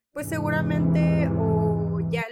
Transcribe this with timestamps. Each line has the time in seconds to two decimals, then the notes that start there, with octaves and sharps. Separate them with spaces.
0.17 E2 G#2 C3 E3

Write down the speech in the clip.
pues seguramente o ya